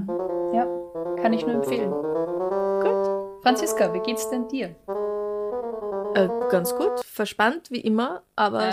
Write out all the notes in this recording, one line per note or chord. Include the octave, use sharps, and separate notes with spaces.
F3
F#3
F3
E3
F3
F3
E3
D#3
C#3
C3
C#3
D3
D#3
E3
F3
F#3
G3
A3
G#3
A3
G3
G#3
B3
A#3
A3
G#3
G3
G#3
A3
A#3
B3
B3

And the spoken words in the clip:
Mhm. Ja, kann ich nur empfehlen. Gut. Franziska, wie geht's denn dir? Äh, ganz gut. Verspannt wie immer, aber Ja.